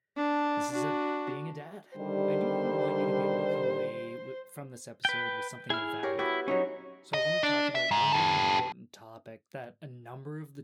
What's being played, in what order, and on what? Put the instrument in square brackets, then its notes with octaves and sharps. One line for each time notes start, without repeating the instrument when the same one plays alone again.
[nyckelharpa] D4
D4 F#4
[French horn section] D3 D#3 G3 [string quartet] C5
[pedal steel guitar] B4 G5
[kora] E4 [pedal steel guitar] G#4 F6
[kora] G4 A#4 C#5
[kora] B3 F#4 G4 [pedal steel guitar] E4
[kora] F#3 C#5 [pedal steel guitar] C#4 D#4
[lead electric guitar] D#5
D4
E5
G#2
G4 A4